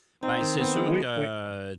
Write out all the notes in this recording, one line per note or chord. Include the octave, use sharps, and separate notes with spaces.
C4 D#4
D#3
B3 C4
G#3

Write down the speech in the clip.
ben c'est sûr Oui, que oui.